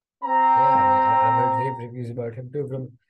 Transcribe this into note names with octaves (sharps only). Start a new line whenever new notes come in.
C4 A#5